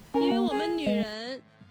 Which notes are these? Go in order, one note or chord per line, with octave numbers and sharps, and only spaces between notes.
C#4 A#4
A#3
G#4
G#3